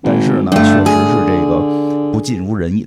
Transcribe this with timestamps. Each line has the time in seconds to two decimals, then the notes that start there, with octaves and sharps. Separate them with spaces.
0.04 G#1
0.52 G2 D3 A3
0.86 G#4